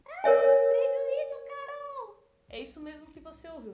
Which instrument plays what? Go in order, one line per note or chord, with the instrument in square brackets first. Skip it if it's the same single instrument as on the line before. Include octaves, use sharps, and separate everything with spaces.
[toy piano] A#4 C#5 E5 G#5